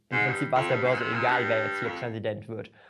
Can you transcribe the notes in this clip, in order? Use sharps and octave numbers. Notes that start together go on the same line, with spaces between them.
G#2
G2
F2
G2
G#2
A#2
C3
A#2
G2
F2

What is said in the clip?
Im Prinzip war es der Börse egal, wer jetzt hier Präsident wird.